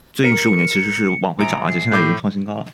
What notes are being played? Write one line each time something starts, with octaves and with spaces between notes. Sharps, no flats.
A#4 C#7
A#1 A#5 D7
C7
A2 D6 G6